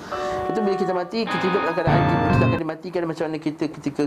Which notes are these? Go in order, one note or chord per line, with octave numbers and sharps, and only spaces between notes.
F#4 D5 E6
C4 D#4 G#4 B4 G#5
F#1 B1 F2 A2 D3 D#3 A#3 A5
A#2 C#3 F#3 C5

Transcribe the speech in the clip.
Itu bila kita mati, kita hidup dalam keadaan kita, akan dimatikan macam mana kita ketika